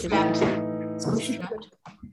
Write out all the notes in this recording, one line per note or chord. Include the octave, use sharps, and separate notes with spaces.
A2 E3 D#4